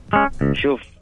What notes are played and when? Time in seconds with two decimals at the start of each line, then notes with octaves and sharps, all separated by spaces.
0.13 G#3 C#4
0.41 C#2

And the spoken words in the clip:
شوف